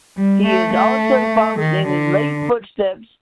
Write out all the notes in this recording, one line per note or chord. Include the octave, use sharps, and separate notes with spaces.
G3
A3
A3
D#3
D3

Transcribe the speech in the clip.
He is also followed in his late footsteps